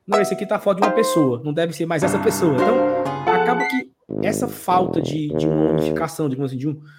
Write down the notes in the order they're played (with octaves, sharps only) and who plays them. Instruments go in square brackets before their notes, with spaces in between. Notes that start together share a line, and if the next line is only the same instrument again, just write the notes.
[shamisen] B3 E5
[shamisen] D#4 F4 G4 [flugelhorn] C5
[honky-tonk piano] C2 G2 [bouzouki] D#4
[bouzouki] C4 A#4 C5 [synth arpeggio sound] D4 F#4 F5
[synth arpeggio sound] C#3 [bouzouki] B3 F4 G#4
[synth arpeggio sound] F3 A4 [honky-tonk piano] F#5 A5 F#6
[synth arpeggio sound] B6 C7
[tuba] G#1
E1
D#2